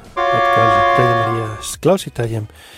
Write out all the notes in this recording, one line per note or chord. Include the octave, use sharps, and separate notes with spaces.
F4 F#4 C#5 C6 D6